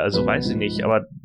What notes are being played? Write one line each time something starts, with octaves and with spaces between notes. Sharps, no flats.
C#2 B2 F#3 B4
G#2 F3 G#3
G#3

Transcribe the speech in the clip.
Also weiß ich nicht, aber